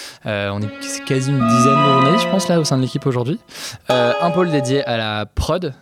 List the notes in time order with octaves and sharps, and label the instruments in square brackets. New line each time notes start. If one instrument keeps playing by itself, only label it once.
[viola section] C#4
[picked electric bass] A#3 [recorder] E5 [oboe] D#6
[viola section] F3 B5
[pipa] G#4
[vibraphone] D5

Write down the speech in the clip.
On est quasi une dizaine de journalistes, je pense, là, au sein de l'équipe aujourd'hui. Un pôle dédié à la prod.